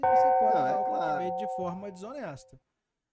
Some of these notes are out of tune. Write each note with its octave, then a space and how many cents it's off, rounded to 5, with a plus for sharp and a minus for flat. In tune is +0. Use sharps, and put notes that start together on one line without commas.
C5 +0 F#5 +25 A#5 -45